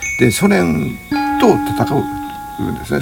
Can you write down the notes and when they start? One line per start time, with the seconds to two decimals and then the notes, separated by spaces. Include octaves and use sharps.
0.02 C#7 D#7
1.12 D4 G#5 F6 G#6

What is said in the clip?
でソ連と戦うんですね。